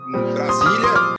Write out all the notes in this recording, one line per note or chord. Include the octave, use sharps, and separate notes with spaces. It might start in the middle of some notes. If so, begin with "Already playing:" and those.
Already playing: D#6
A#2 G3 C4
C6 D#6
D#6
D6 F6
C6 D#6
D6 F6